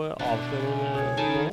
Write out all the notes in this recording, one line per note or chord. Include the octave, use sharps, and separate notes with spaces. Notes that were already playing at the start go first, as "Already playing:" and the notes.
B2 D4 E4
G#5
C#4 G#4 C#5
D#3 D#4 A4 B4 G#5 A5